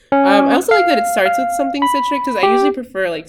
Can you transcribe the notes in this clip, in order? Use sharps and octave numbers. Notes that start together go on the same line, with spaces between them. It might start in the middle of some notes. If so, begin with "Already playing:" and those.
C#4
F5
F5
B5
G4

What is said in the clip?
Um, I also like that it starts with something citric because I usually prefer like